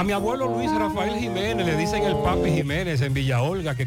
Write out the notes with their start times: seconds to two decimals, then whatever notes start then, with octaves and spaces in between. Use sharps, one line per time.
0.13 A#2
0.39 A#2
0.65 D#4
0.92 G#3
1.19 A#2
1.45 A#2
1.70 G#3
1.96 D3
2.23 F2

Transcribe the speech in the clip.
A mi abuelo Luis Rafael Jiménez, le dicen el papi Jiménez en Villa Olga, que